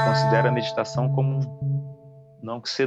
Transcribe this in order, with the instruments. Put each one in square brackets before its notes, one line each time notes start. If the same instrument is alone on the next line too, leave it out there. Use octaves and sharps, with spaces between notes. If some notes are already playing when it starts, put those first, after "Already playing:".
Already playing: [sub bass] C#3 [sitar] A3
[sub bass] C#3
C#3